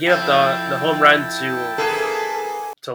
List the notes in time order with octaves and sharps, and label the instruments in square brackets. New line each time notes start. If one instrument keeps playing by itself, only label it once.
[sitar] F2 C4 [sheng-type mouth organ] E4 G5 A5
[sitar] A#3 G#4 B4 [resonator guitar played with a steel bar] A4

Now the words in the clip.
gave up the the home run to to